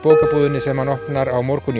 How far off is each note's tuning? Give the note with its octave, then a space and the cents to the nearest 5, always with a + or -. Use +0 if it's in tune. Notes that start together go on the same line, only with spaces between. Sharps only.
A#4 +0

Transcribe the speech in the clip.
bókabúðinni sem hann opnar á morgun.